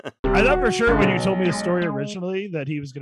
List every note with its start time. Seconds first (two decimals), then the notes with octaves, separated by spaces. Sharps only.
0.24 D#1 C3 G3
0.48 F#4
0.87 G#1 C#2 D3 G#3
1.01 B1 B2
1.45 G#3
1.82 G#3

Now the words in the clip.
I thought for sure when you told me the story originally that he was going